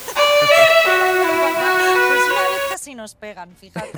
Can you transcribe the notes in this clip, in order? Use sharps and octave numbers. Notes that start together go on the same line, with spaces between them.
D5
E5
F#4
E4
F#4
B4
C#5